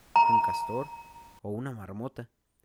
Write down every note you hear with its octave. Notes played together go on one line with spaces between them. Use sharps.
A#5